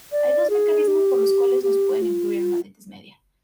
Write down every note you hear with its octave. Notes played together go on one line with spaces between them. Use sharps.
D5
G#4
G4
G4
F4